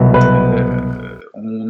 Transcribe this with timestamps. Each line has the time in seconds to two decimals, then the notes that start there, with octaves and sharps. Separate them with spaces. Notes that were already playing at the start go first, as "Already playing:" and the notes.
Already playing: C2 B2 F#3 B3
0.14 B4